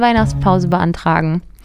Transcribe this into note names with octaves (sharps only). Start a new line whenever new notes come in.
C#3